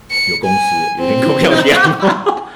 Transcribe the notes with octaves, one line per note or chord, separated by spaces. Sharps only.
C#7
G#5
C4